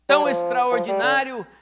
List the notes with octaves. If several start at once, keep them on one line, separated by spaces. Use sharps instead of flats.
G3
F3
F3
G3
D3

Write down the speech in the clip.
tão extraordinário